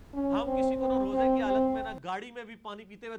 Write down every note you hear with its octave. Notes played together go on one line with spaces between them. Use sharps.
C#4
C4
C4
C4
C4